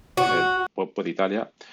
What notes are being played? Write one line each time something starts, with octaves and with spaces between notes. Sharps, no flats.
F#4